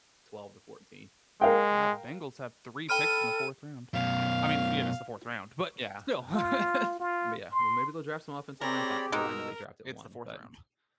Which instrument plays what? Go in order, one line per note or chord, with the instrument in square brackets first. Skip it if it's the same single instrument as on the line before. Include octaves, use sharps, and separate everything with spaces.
[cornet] G#3 [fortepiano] A#4 F5 G5
[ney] A4 [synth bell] G5 B5 F6 [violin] D#7
[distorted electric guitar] F#2 B2 [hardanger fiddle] F5
[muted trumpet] F4
F4
C6
[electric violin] C4 A#6 [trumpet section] G4 G#4 [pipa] A#4 [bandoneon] C#5 D5 B5
[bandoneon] B2 E6 [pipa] G#3 D#4 [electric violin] A#4